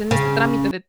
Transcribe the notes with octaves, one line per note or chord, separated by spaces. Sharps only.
C#3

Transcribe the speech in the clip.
en este trámite de